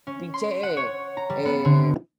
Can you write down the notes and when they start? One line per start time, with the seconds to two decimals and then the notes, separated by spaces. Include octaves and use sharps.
0.07 C#4
0.34 C6
0.63 F#5
0.77 C#5
1.17 A#5
1.30 G3
1.45 B3
1.65 D3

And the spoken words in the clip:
pinche, eh, eh,